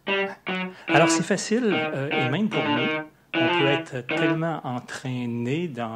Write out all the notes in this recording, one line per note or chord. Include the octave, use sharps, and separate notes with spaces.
G3
F#3
E3
D#3
D#3
D#3
D3
D#3
E3
F3
E3
D#3
E3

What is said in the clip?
hein? alors c'est facile, et même pour nous, on peut être tellement entraîné